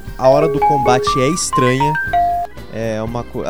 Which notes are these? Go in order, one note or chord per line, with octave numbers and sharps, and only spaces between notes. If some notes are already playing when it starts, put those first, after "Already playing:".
E5
G#4
G#5
G#4
D6
C6
B6
A#5
G6
F5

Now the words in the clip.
a hora do combate é estranha. É uma coisa.